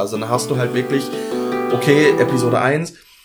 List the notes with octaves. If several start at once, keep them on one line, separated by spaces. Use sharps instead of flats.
D4
A3
B2
G4
D4
A3
B2
G4
B3
G3
E3
D4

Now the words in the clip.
Also dann hast du halt wirklich, okay, Episode 1,